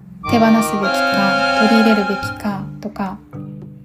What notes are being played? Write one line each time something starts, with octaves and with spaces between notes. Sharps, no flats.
D#3 D6
C4 C#5 F5 G#5 F6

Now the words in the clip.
手放すべきか取り入れるべきかとか